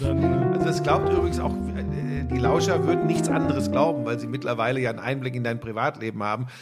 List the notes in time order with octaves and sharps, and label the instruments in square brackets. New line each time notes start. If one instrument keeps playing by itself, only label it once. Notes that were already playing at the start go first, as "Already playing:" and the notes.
[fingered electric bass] F2 [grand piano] E4
[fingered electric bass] F#3 [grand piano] F4
[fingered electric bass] D3
[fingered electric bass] F#3 [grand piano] F#4
[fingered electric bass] D3 [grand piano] F4
[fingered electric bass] D3
[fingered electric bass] F2 [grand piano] G4
[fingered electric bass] F2 [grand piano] G4
[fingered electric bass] D#2 [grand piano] F4
[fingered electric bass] B3
G3
D#2
G3
D3
B3
D#2
[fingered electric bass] C4 [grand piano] F#4
[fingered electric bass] E3 [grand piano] G4
[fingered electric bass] G#2 [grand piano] G4
[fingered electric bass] E3 [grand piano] F#4
[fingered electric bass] C4 [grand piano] F4
[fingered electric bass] A3 [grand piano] E4
[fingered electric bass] E3 [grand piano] D#4
[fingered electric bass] C4 [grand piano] C#4
[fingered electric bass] F#2 [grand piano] D4
[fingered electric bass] G#3
[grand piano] D4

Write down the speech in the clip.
Dann, äh, also das glaubt übrigens auch, äh, die Lauscher würden nichts anderes glauben, weil sie mittlerweile ja einen Einblick in dein Privatleben haben.